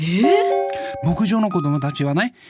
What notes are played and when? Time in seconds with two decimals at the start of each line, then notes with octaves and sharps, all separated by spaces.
0.23 G4 F5
0.50 C#5 G5
1.51 D#6